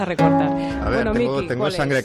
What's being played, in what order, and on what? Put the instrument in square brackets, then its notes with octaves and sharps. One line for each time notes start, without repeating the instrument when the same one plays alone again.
[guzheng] E3 [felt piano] C#4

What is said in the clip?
a recortar. A ver, bueno, tengo, Miki, tengo ¿cuál sangre es?